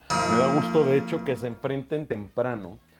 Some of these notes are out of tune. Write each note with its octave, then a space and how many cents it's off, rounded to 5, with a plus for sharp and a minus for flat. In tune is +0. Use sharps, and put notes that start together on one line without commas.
F3 +0 A#3 -30 D#4 +45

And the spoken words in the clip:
me da gusto, de hecho, que se enfrenten temprano,